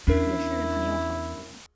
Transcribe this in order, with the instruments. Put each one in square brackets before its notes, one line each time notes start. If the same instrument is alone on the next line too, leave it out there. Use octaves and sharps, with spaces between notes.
[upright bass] E2 [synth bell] C#4 D4 A#4 [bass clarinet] E4